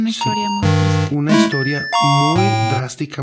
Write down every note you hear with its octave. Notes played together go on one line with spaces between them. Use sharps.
A#5
G2 D#3
G#3 A3 E4
A6
F5 A#5 C#6
A2 G5